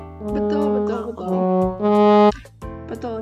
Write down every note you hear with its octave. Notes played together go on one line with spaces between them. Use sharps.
G#3
F#3
G#3